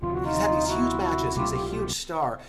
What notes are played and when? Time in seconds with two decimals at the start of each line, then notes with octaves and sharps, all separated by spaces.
0.02 D2 C3 F3 F4
0.12 F#4
0.24 D#4 F4
0.69 E4 F#4
1.02 E4 F#4
1.25 F#4
1.36 C2 B2 F#3 A3 F4 G4
1.53 F4 G4
1.70 F4 G4